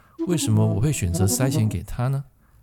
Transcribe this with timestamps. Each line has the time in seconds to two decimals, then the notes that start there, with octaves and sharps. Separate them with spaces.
0.19 E4
0.30 D#4
0.41 C#4
0.52 E3
1.11 E3
1.19 F#3
1.29 B3
1.40 C#4
1.52 D#3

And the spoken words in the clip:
为什么我会选择塞钱给他呢？